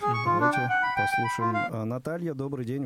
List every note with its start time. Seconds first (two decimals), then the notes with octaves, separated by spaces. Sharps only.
0.01 G#4
0.13 C#6
0.26 F4
0.40 D4
0.53 G5
0.69 F#5
0.83 B5
0.96 G5
1.11 G5
1.24 B5
1.40 F4
1.54 F5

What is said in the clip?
Угу. Давайте послушаем. А, Наталья, добрый день.